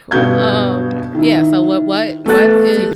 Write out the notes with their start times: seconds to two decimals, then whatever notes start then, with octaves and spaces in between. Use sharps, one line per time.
0.11 G2 B2 B3 F#4 G6 G#6
1.15 D#3 E4
2.26 A3 B3 A4 A5 F#6 A6